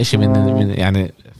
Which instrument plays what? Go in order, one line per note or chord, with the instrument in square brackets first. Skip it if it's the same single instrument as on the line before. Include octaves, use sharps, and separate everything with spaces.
[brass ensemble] C3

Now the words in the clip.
إشي من من يعني